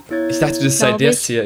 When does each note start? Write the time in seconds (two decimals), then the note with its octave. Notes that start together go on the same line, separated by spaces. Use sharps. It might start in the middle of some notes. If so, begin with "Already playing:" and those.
0.10 B3 E4 C#5 G#6 A6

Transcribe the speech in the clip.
Ich dachte, das sei das hier.